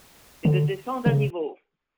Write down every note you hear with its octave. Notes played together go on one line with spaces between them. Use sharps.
D3
C#3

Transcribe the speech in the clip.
C'est de descendre un niveau.